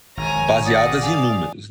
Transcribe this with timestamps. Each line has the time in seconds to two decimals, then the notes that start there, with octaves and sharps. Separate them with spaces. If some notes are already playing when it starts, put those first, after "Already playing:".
0.17 G#1 C#5 G#5 A#5
0.65 G#4 D5 F#5 D#6 A6 A#6
1.03 F5 G#5 D#6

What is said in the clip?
baseadas em números.